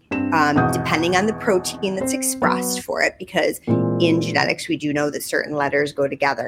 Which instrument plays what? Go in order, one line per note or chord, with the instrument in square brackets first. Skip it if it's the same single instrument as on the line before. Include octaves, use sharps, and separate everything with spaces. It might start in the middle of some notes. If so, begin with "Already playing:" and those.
[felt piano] G2 C4 E7
G#1 E2 B2 F#5 D#6 G6
C4 C5
F#3 B3
[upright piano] A#2 E3 G#3 C4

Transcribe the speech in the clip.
um, depending on the protein that's expressed for it, because in genetics, we do know that certain letters go together.